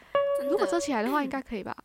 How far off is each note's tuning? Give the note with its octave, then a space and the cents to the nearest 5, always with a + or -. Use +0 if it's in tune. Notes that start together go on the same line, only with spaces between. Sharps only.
C#5 +30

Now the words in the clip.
如果遮起来的话，应该可以吧。